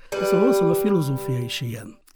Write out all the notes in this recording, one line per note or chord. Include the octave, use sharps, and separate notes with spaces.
G3 B4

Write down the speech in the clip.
Szóval valószínűleg a filozófia is ilyen.